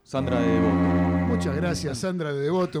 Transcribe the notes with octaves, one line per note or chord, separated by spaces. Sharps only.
F2 C#4